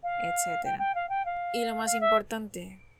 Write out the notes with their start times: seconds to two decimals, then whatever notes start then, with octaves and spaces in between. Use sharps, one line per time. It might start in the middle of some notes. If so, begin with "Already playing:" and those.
0.03 F5
0.65 G5
0.79 G5
0.95 F5
1.09 G5
1.25 F5
1.85 F5
2.01 E5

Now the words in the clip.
etc. Y lo más importante,